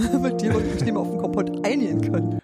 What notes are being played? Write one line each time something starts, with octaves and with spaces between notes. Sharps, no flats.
F3
A#3
D4
D4
F3
A#3
D4
A#3
D4
A2
F3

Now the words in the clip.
mit dir würde ich mich nicht mehr auf den Kompott einigen können.